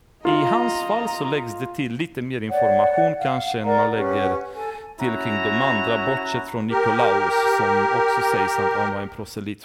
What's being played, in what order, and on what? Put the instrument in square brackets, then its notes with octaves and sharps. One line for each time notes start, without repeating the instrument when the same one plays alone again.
[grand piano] F4 F5 [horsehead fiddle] D#5 A#5
[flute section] C#5 D5 F#5
F5 F#5
A#4 D5 F#5 A#5
C#4 G4 B4 F#5
A4 G#5
[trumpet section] C#4 E4 F#4 A#5
[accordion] G4 A#4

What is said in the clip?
i hans fall så läggs det till lite mer information kanske än man lägger till kring de andra, bortsett från Nikolaus som också sägs att han var en proselit